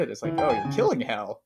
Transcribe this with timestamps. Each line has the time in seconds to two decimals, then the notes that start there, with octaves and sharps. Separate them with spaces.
0.25 E3
0.38 G5
0.50 G#5
0.65 C#3